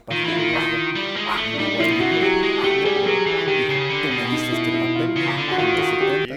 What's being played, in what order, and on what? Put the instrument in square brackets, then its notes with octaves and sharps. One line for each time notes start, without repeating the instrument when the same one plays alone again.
[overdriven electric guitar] D#3 [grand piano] F4
[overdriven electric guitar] E3 [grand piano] E4
[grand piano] F4
[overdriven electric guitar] D#3
[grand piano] F4
[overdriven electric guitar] G3
G#3
A3
[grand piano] D4
[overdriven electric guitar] G3 [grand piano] D#4
[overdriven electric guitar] F3 [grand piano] E4
[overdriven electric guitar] B2
[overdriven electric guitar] C3 [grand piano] F#4
[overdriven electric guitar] E3
[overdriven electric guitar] F#3 [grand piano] G4
[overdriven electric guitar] G#3
[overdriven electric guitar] A3 [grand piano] G4
[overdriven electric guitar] G3 [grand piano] G#4
[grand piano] G4
[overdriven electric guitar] F#3 [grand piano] G#4
[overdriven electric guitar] E3
[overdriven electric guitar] D#3 [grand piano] G4
[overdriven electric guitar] C#3
D3
B2
[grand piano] D#4
E4
E4
F4
[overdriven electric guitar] C#3
D3
[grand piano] F#4
[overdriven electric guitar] D#3 [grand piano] F4
[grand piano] F#4
G4